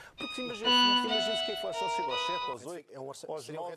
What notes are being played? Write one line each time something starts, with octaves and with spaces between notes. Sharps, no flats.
D#6
B3 F#6
E5 F#5
A#4
B4 D#6